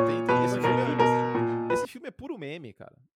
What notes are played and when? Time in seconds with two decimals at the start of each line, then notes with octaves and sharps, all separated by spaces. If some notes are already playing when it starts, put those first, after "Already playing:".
Already playing: A#2 C#5
0.29 B2 B4
0.64 B2 A#4
0.99 B2 A#4
1.35 A#2
1.70 B4